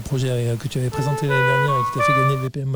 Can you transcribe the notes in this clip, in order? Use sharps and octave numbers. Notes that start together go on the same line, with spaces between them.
A4
B4
C#6
D5